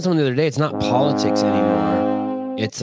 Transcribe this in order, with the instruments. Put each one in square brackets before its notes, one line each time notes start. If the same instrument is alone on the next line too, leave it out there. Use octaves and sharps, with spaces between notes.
[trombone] G#2 [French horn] C4